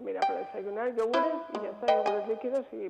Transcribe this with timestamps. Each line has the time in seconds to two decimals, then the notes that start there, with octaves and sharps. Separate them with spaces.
0.22 G5
1.13 E4 B4 C5
1.55 G#3
1.88 B4 D#5 G5
2.06 D#5 G#5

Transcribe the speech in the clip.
mira, para desayunar yogures y ya está, yogures líquidos y